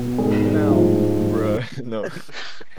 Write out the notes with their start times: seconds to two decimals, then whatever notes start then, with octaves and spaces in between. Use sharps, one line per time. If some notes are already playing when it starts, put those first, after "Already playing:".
0.18 G#2 G#3
0.45 G3
0.71 F3